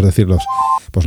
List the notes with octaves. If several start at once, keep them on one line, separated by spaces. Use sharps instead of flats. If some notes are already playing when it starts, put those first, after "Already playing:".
G5
C6
A5